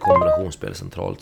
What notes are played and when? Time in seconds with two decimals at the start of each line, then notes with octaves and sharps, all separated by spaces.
0.05 G#5
0.10 C#5
0.16 C6
0.21 D#5